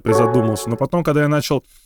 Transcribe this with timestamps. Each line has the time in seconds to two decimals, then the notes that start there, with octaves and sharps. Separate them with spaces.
0.08 A4
0.12 C#5
0.15 F#4
0.18 G#5